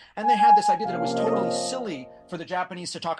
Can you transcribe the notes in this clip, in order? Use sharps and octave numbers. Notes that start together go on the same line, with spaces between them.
G#5
C3 F3 A#3 C#4 F5
D#5